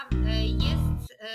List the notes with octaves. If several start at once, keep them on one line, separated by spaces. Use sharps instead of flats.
B1
D#1